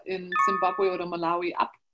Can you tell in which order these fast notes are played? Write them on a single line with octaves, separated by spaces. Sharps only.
A6 D#6 C#6